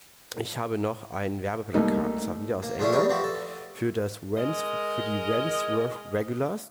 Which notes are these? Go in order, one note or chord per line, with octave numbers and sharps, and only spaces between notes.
C2 A3 A#3 D#4
A#3
F3 G#3 A3 C#4 D4
E2 G3 D#4 C#5
E3 F3 F#4 G4
A4
G#3 A#4 D#5